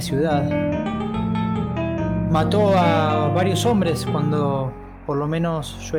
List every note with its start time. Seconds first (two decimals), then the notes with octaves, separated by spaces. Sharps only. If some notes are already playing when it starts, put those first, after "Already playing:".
Already playing: C#2 C#3 F3 G#3
0.10 D#4
0.30 G2 E3 G#3 B3 D4
0.51 D4
0.72 D#2 D#3 F#3 A3 D#4
0.86 G4
1.00 G#4
1.14 A1 A2 F3 A3 A4
1.35 A4
1.56 E2 B2 G3 G#4
1.77 E4
1.98 B1 A2 F3 G#3 D#4
2.40 G#2 F3 A#3
2.81 G#2 D#3 G3 A#3 D4
2.95 D#4
3.10 F4
3.24 G#2 D#3 F#3
3.65 E2 B2 G3 F#4
3.86 G4
4.07 A#2 F3 G#3 G#4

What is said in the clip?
ciudad. Mató a varios hombres cuando por lo menos yo